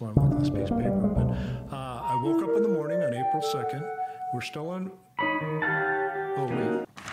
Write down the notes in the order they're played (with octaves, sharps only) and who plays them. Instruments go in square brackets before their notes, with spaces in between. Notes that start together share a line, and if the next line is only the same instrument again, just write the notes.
[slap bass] C#3
D4
G2
A#3
G3
G#3
B1
[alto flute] A#5
E4
A#4
D5
G5
A4
F#5
[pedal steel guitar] D#4 C#5 B5
D#3
G4 C#5 F5 F#5 A5
G4
A#3 C#4 D#4 F#4